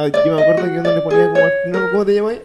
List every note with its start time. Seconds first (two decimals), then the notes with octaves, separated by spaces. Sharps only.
0.14 D5
0.38 D#5
0.57 F#4
0.85 D5
1.10 G#4
1.35 C#5
1.74 A#4